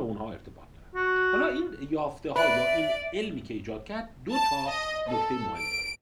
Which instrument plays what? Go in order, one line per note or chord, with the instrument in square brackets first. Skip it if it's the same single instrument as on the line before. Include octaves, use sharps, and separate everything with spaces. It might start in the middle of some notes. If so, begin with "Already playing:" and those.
[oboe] F#4
[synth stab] B4 F#6 [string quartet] D5 [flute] E5
[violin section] A5
D#5
A4
D7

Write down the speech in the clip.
اونها ارتباط دارن. حالا این یافته ها یا این علمی که ایجاد کرد دو تا نکته مهم داره.